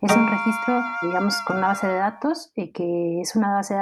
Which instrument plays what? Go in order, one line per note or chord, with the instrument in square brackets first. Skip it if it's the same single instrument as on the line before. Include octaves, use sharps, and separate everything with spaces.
[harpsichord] G#3 D#5 G5 [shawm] F5 [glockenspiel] A#5 C#6 D7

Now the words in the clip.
Es un registro, digamos, con una base de datos eh, que es una base de